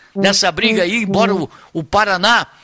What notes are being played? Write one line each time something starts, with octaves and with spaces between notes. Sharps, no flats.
G3
A3
G3